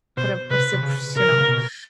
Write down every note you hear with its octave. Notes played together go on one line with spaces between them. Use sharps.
B2 C5
C3 B4
C3
C#3
C3 A#4
C#3
C3
C#3
B2